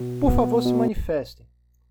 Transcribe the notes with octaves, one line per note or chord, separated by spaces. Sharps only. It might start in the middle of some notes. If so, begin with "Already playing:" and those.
Already playing: B2
B3
B2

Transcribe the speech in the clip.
por favor se manifestem.